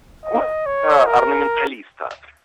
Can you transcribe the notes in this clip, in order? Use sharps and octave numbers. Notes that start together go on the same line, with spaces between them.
D#5
C#5
A#4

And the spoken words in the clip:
орнаменталиста.